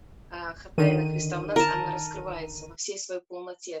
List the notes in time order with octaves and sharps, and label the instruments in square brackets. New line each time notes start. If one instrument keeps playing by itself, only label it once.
[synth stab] D3 D#3 D#7
[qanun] A#4 A5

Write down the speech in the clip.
Э, тайна Христа в нас, она раскрывается во всей своей полноте.